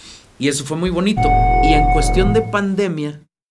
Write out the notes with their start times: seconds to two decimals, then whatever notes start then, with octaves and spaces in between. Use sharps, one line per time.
1.17 E1 A2 F#5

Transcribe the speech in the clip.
Y eso fue muy bonito. Y en cuestión de pandemia,